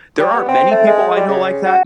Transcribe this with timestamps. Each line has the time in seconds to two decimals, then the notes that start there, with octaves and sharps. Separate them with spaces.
0.19 G3
0.34 B3
0.49 C4
0.71 A3
0.87 G#3
1.16 G3
1.28 C#3
1.66 F#4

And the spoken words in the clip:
There aren't many people I know like that.